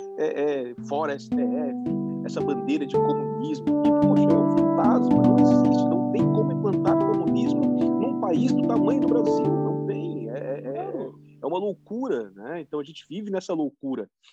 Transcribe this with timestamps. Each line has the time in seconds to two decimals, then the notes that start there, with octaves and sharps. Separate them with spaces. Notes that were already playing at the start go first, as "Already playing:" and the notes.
Already playing: G4
0.78 B2 A3
1.32 B3
1.86 D3 G3 E4
2.40 G4
2.94 D3 A3 A4
3.67 D4
3.85 D4
4.02 D3 G3 D4
4.16 D4
4.30 E4
4.58 E4
4.84 B3
5.11 G3 D4
5.16 B2
5.24 B3
5.38 D4
5.51 B3
5.65 D4
6.19 D3 G3 E4
6.73 E4
6.87 E4
7.01 G4
7.14 E4
7.27 B2 A3 B3
7.46 D4
7.63 B3
7.81 E4
8.35 D3 G3 B3
8.50 D4
8.63 E4
8.76 D4
8.91 D4
9.02 E4
9.08 D4
9.27 A4
9.44 D3 A3 G4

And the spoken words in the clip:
é, é, fora STF, essa bandeira de comunismo, que, poxa, é um fantasma, não existe, não tem como implantar comunismo num país do tamanho do Brasil, não tem, é, é, é, é uma loucura, né? Então a gente vive nessa loucura